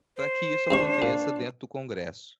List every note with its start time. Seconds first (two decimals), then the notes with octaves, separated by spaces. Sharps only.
0.17 C5
0.71 E2 C3 D4 C#6
1.02 A#2